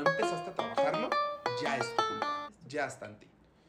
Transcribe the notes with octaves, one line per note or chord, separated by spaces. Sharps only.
C#5
F4
A#3
C#4
D#4
D5
B4
A#3
A#4
A4
D4